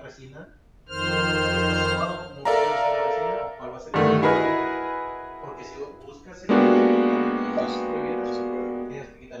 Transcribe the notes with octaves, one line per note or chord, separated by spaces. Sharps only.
F2 D#3 C5 F6
A4 A#4 D5 E5 F5 A#5
G2 D3 D#3 A3
E4 F#4 G#4 A#4 B4 D#5
G#3 A#3 B3 D4 F#4 G4